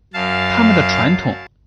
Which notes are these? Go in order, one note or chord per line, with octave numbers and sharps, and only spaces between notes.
F#2 F5 A5